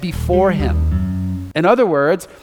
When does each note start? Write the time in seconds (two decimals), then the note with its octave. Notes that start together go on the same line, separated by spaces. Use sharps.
0.13 D#1
0.33 G3
0.60 D#2
0.92 F#2